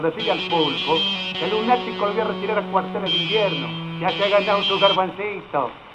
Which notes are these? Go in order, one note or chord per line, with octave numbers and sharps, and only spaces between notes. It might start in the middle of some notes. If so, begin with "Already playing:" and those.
E3
F#3
F#3
E3
F#3
G3
F#3
F#3
E3
E3
F#3
G3
F#3
E3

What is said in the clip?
decide al pulpo que el lunático volvió a retirar a cuarteles de invierno. Ya se ha ganado su garbancito.